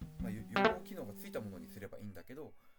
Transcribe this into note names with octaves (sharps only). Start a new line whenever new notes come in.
D#3
F#3
F#3
G3
A3
G3